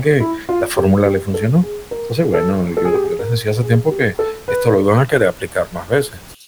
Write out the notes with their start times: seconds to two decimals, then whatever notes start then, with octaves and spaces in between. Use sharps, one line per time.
0.20 E4
0.49 F4
0.76 G4
1.05 G4
1.34 A4
1.63 G#4
1.91 A#4
2.34 A4
2.77 A4
2.85 G#4
2.94 G4
3.04 G#4
3.19 A#4
3.63 G#4
3.91 G4
4.19 A4
4.48 B4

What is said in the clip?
que la fórmula le funcionó. Entonces, bueno, yo, yo les decía hace tiempo que esto lo iban a querer aplicar más veces,